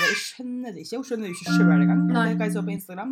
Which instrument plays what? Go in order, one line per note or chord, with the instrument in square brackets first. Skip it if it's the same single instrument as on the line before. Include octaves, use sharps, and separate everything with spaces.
[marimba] F3 D4 F6